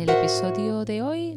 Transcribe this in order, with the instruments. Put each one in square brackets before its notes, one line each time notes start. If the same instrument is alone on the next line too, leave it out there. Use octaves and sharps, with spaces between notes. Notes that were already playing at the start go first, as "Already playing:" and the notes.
[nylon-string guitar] F#4 A#4 C5 E5 F#5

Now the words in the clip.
el episodio de hoy